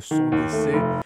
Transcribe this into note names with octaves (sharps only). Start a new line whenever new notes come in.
D#3
D#2
A3
F1